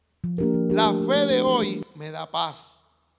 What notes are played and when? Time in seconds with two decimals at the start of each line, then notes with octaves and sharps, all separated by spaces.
0.24 F3
0.38 A#3 D4 G4 A#4
0.54 F3
0.70 A#3 D4 G4 A#4
0.85 A3
1.01 D4 F#4
1.15 A3
1.31 D4 F#4
1.47 E3
1.62 G3 B3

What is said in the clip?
La fe de hoy me da paz.